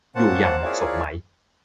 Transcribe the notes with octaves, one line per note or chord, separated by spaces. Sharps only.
A#3 C4 C#4 C5 F#5 A5
E4 F4 G#4 A#4 C#5 D5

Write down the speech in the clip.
อยู่อย่างเหมาะสมไหม